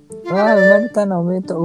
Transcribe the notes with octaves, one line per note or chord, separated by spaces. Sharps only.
F4
G4
D5
D5